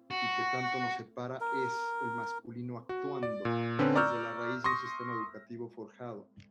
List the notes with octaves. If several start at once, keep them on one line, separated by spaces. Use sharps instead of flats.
F#4
A#4
F#4
D5
A#2
D3 C4 C#4 B4
D5 A#5 C#6 E6 F6 G6
C6 C#6 D#6 A#6